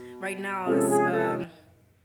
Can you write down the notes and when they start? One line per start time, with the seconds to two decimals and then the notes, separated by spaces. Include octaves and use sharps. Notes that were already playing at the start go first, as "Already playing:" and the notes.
Already playing: B2
0.66 C3 F3 G#3 C#4 A4
0.89 G#4
1.11 A4